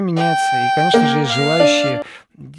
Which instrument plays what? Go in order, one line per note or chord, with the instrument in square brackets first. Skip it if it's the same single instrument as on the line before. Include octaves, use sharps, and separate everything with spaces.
[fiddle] G5
[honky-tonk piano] A#3
[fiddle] F5
[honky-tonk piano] D4